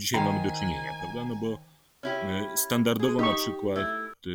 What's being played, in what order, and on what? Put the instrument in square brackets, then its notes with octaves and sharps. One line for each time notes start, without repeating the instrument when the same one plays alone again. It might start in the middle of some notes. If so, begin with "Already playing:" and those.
[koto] D#3 C5 F5 [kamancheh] G#5 [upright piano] A#5
[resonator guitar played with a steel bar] C#4 E4 G4
G#3 G#4
[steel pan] D#4 C#6 [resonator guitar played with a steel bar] G4
[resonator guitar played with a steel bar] A3 E4